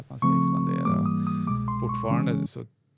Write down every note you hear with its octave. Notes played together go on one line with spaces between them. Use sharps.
C#3 F3 A3 C4 C#6
G#2 E3 G3 A#3 D6
D#6
D#6
C2 B2 G#3 D6
C6
C#6
C#3 E3 G#3 C#4